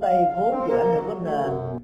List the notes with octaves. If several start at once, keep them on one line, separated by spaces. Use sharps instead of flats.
F5
F5
C4
A#3
F#3
A3
F#2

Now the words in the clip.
tây vốn chịu ảnh hưởng của nền